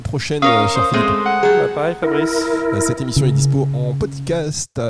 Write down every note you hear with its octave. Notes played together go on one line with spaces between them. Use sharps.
C#4 A#4 C#5 F5 D#6
C5
G#3 A3 C4
F#5
F#3 G3 G#4
E4 A#4
C#3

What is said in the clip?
prochaine, euh, cher Philippe. Bah, pareil, Fabrice. Euh, Cette émission est dispo en podcast